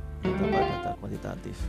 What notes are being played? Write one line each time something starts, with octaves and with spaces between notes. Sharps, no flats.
F#3
G3
A3
G4
F4